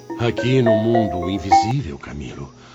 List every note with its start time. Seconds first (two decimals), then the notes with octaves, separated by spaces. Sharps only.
0.10 E4
0.38 E4 C#5
0.66 E4 E5
0.94 C5 F5
1.22 G4
1.51 E4 G5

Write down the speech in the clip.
Aqui no mundo invisível, Camilo,